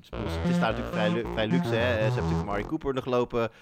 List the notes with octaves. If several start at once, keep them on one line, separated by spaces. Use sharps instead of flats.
A#1
E2
F3
A#1
F3
A#1
F3
A#2
F#2
B2
E2
F1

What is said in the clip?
het is daar natuurlijk vrij, vrij luxe. Hè? Eh, Ze hebben natuurlijk Amari Cooper nog lopen.